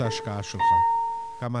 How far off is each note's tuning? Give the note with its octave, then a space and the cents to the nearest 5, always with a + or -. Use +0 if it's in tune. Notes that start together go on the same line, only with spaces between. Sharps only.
A4 +30
A#5 -15